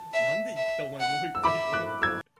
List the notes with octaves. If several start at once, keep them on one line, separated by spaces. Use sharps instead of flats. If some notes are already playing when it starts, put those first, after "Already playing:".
Already playing: A5
E5
E5
F#5
E6
E5 B5 D6
D6 F#6
E6 G#6